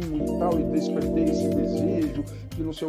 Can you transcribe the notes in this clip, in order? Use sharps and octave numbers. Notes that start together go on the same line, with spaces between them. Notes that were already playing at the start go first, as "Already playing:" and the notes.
F#3 A#3 D4 E4